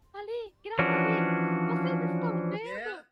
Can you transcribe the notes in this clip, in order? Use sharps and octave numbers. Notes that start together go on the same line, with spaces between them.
E3 F3 C#4 D4 F#4